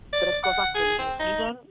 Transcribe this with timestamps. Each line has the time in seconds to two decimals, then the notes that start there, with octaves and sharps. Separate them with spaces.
0.13 D5
0.44 F#5
0.75 G#4
0.99 C4
1.20 D#4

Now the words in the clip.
tres cosas que me definen.